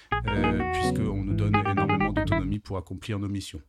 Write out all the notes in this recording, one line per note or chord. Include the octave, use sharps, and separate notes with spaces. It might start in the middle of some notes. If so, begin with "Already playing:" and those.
A#1 G#4
A#4
A#2 F3 A#3 D#4
G#4
E2 F#4
C#3 F#3 B3
G#1
G#2 E3
G#2 G#4
G4
D#3 G3 G4
G#4
G#1 G4
D#4
F#2 D3
E4